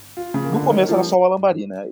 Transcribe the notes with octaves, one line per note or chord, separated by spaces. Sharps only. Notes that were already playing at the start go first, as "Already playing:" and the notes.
F4
C#3
A#3
D3
D#3 C#4
F3
G3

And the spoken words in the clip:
No começo era só o Alambari, né?